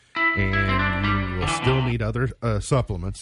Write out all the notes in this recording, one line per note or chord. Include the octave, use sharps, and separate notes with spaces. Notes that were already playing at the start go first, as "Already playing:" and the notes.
E4
E4
C4
D4
G3
D3
E3
B2
C3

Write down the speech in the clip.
and you will still need other uh, supplements.